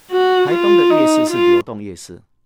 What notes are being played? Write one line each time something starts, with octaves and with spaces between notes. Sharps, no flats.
F#4
F4
D#4
F4